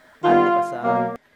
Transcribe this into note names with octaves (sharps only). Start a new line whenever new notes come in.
D#3 G3 B3 F4
B2 F#3 A#3